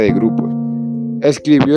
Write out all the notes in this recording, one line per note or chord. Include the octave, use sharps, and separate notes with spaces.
D3 A#3